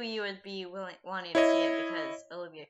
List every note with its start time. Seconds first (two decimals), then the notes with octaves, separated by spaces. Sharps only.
1.35 E4 C#5 D#5